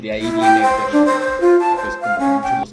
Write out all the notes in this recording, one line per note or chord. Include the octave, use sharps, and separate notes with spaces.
E4
G5
C5
D4
C5
C5
F4
A5
C5
F5
C#4
G5